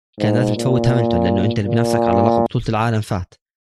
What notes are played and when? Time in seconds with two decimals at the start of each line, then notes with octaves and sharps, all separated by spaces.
0.18 G#2
0.56 A#2
1.64 A#2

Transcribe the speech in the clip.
كان لازم تفوت هاملتون لأنه أنت اللي بنفسك على لقب بطولة العالم فات.